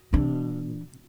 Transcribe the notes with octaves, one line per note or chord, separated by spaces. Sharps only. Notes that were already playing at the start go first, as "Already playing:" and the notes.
E3 D4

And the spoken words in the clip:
Euh, donc,